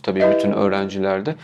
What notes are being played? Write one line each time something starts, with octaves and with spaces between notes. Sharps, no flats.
E4 G4 B4 D#5 E5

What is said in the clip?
Tabii bütün öğrencilerde.